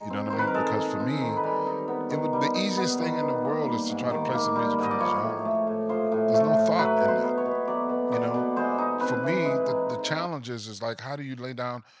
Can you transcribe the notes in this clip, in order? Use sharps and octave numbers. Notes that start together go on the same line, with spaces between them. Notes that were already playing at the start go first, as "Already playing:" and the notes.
Already playing: G#3 D#4
C4
D#3 C5
B4
A#4
G#3 A4
D#4
C4
D#3
B4
G3 A#4
D#4
B3
D#3
G3
D#4
B3
D#3
D#3
A#3
G3
G#2
D#3
A#3
G3
G#2 D#5
D5
F3 C#5
A2
A3
A2
F3 C5
A2
A3
A2
F#3 B4
B2
C5
B3
C#5
B2
F#3 D5
B2
B3 D5
B2
G#3 C5
D#4
C4 B4
E3
G#3
D#4
C4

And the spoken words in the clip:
You know what I mean? Because for me, it would the easiest thing in the world is to try to play some music from the genre. Right. There's no thought in that. You know, for me, the, the challenge is, is like, how do you lay down